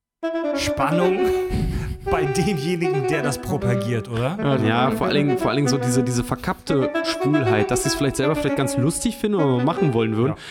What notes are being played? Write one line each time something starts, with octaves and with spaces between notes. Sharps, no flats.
E4
E4
D4
C#4
D4
C#4
D4
G4
F#4
F#4
G4
F#4
G4
F#4
G4
F#4
E4
B3
F#3
G3
A3
A3
B3
A3
B3
A3
F#3
G3
F#4
E4
B3
B3
C#4
D4
E4
E4
F#4
E4
F#4
G4
F#4
E4
D4
D4
C#4
C#4
C#4
B3
G4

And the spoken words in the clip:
Spannung bei demjenigen, der das propagiert, oder? Ja, vor allen Dingen, vor allen Dingen so diese, diese verkappte Schwulheit, dass sie es vielleicht selber vielleicht ganz lustig finden oder machen wollen würden, Ja.